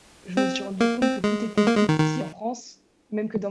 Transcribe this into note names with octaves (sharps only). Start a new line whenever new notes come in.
C4
A#3
C4
G#3
G#3
A#3
G#3
D#3
D#3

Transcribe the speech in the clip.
je me suis rendu compte que tout était plus petit en France, même que dans